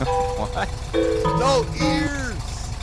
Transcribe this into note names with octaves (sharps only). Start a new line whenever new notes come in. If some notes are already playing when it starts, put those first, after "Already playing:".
B4 G5 B5
E4 A4 B4 C5
D#3 E3 A#5 B5
E3 D#4 C5 G#5